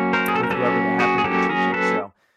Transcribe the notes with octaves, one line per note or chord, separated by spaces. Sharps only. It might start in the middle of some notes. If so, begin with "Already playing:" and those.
Already playing: F#3 A#3 C#4
A#4 C5
G#4
A4
A#4
F#3 A#3 C#4 A4 B4
F#4 G#4
G#4
F#3 A#3 C#4 G4 A4
G#4 A#4
A4 B4